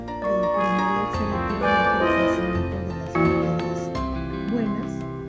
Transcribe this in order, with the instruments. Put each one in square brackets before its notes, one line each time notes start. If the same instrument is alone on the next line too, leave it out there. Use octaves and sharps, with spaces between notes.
[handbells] D5 C#6
[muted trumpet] G#4 [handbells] C#6
[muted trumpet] C4
[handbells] B4 G#5 G6 [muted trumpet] D5
[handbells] E4 F4 C5 [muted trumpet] D#5
[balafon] E3 A#3 E4 F#4